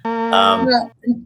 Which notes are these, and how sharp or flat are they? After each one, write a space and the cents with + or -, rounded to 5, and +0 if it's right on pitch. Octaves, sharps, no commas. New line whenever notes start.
A#3 -35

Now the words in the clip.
Um, well,